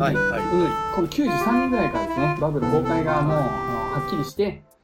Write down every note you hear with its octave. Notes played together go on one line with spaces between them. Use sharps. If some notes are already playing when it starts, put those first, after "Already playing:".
Already playing: E2 D3 G3
B4
A4
F4
G4
F4
F4
E4
E4
F4
C3 E3 B3 A4
A4
F4
G4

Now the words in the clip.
はいはいうん。この93年ぐらいからですね、バブル崩壊がもう、あのはっきりして、